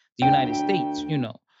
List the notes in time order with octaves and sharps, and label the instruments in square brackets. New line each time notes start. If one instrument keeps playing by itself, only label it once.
[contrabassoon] D2 [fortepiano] G5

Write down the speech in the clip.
the united states you know